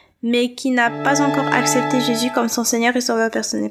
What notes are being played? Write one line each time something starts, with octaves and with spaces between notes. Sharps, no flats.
D3 E5 G#5 A5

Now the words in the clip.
mais qui n'a pas encore accepté Jésus comme son Seigneur et Sauveur personnel.